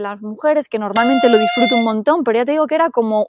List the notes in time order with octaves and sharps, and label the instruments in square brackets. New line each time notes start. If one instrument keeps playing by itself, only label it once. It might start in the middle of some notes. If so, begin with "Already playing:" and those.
[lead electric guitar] F5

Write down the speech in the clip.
las mujeres, que normalmente lo disfruto un montón, pero ya te digo que era como